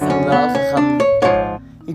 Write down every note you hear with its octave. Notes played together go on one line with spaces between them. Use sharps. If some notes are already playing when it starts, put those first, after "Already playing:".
Already playing: F#2 D3 F#3
C#4
B3
C#4
D4
C#5
G#2 F3 C#5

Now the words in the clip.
saludar al Jajam. Y